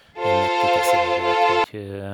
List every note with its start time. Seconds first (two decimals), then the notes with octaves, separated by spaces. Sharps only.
0.20 F4 A4 C5 F5
1.24 F4 A4 C5 F5